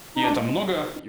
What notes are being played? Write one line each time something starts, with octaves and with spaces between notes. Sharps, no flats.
D#4
D4
G#3